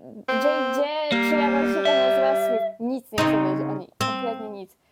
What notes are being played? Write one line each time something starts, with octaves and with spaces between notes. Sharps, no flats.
C4
G3 A#3
E5
C#3 C4 D#4
C4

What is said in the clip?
JJ, czy jak on się tam nazywa, Smith. Nic nie chcę wiedzieć o niej. Kompletnie nic.